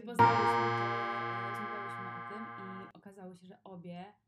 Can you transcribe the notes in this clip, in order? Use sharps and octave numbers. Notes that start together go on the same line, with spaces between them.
A#2 A#4